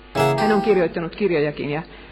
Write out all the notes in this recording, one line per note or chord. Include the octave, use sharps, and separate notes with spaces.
C#3 E3 A#3 G#4 E5 F#5
G4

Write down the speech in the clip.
Hän on kirjoittanut kirjojakin ja,